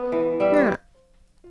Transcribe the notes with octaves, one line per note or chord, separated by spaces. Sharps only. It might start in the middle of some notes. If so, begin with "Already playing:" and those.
Already playing: B3
E3
G3 E5